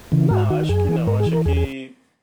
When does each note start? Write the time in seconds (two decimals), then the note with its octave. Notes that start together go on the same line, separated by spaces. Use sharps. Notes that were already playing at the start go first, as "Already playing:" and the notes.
0.12 C#3 E3
0.31 G#2 F#4
0.50 D#3 F#4
0.69 F#2 G#4
0.88 E3
1.07 G#2 A#4
1.20 G#4
1.26 E3
1.33 A#4
1.45 E2 G#4
1.57 G#4